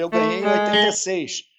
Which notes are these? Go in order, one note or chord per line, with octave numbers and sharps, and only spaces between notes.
A3
G#3
G#3